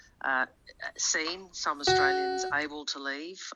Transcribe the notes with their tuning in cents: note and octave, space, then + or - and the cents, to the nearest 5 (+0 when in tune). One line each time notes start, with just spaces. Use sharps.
F#4 +15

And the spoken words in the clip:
Uh, seen some Australians able to leave.